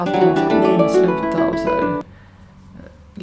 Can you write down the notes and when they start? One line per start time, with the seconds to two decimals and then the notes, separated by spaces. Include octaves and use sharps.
0.06 G3 D4
0.14 F#3
0.21 E3 F#4
0.36 G3 D4
0.50 A3 D4
0.64 C#4 D5
0.79 D5
0.94 F#4
1.08 B4
1.23 E4
1.37 E4
1.53 E4
1.67 B4
1.82 D4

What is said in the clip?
alltid någon som sa nej men sluta och så här, eh,